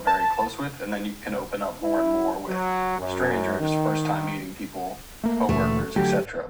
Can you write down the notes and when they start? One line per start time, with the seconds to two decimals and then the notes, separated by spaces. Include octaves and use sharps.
0.07 A5
1.83 E4
2.49 F#3
2.99 F#2
3.60 D#3
5.24 A3 A#3
5.49 D2 A#2 E3 A3
5.96 D3 F#3 A3 G4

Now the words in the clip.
very close with, and then you can open up more and more with strangers, first time meeting people, coworkers, etc.